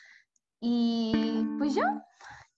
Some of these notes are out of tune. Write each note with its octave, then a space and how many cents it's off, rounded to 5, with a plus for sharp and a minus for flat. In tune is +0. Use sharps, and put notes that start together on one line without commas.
A3 +0 D4 +10